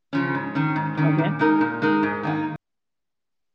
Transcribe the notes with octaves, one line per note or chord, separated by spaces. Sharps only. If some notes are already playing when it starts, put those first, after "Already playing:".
C#3 F3 C#4
G#2
D#3 C#4
G#2
D#3 C#4
A#2
G#3 D#4 A#4
A#2
G#3 D#4 A#4
G#2
D#3 A#3 D#4